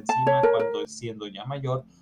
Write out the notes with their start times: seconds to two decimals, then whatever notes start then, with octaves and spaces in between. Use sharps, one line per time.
0.09 A5
0.27 C#5
0.43 A#4
0.59 A#4